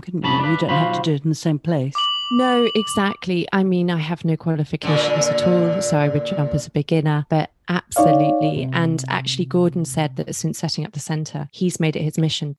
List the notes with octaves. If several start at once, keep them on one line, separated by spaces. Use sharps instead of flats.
F2 C#3 A5 B5
D4 B4
B1 F4 F#4 C5 B5
D6 F#7
A#2 D3
D#4 C#5 D5 F5
C3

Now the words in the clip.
couldn't you? You don't have to do it in the same place. No, exactly. I mean, I have no qualifications at all, so I would jump as a beginner, but absolutely. And actually, Gordon said that since setting up the centre, he's made it his mission